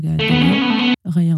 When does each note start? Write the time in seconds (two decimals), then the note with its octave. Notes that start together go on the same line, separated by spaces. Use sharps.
0.19 A3
0.31 B3
0.42 C#4
0.52 C#4
0.62 B3
0.70 A3
0.79 B3